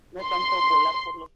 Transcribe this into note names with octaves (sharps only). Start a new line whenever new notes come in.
C6